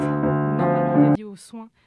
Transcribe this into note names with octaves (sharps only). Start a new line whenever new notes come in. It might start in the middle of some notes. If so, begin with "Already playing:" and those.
Already playing: D2
D2
F3
D3